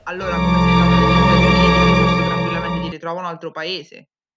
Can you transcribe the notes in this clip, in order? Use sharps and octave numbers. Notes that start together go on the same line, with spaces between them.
C2 F3 A4 C#5 A#5 D6